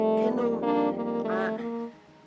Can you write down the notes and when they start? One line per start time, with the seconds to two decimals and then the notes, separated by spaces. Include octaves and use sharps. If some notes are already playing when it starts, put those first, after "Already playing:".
Already playing: F2 D#3 G3 A3
0.30 A#3
0.61 A#3 D4
0.93 A#3
1.25 A3
1.57 A#3